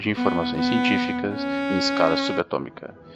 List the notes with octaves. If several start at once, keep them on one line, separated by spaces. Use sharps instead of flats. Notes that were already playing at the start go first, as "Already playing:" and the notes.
B3
B3
C#4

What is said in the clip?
de informações científicas em escala subatômica.